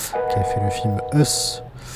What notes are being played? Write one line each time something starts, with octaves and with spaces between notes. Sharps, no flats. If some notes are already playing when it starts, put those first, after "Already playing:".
A#4 B4 D#5 F#5 G#5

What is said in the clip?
qui a fait le film Us.